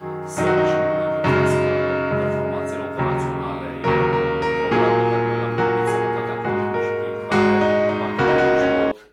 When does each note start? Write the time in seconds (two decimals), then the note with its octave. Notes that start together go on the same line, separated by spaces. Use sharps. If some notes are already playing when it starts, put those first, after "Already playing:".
Already playing: F#2 D#3 F#3 G#4
0.37 F#2 D#3 F#3 D#4
0.47 F#4
0.57 D#4
1.24 F#2 C#3 G#3 D#4
2.11 F#2 C#3 G#3
2.98 D#2 C#3 F#3
3.84 D#2 C#3 F#3 A#4
4.13 A#4
4.42 A#4
4.71 A#2 F#3 A#3 G#4
5.58 A#2 F#3 A#3 F#4
5.87 G#4
6.16 G#4
6.44 G#2 G#3 F#4
6.74 A#4
7.31 G#2 G#3 F#4
7.61 D#4
7.89 D#4
8.18 C#2 C#3 A#3 F#4
8.28 D#4
8.38 F#4
8.61 C#4